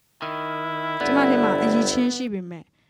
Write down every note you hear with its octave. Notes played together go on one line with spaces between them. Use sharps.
D#3 E4
G1 D3 B3